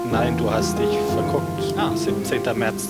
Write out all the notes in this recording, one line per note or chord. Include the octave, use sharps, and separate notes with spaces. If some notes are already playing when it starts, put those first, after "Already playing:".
Already playing: F4
E2 C#3 E3 A#3
F4
G3 G4
G#3 G#4
F4
G1 F2 E3 F4
F4
G4
F4
E4
F4
G#1 G#2 G3 C4 G4
F4
G3 G4
G3 G4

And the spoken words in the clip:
nein, du hast dich verguckt. Ah. 17. März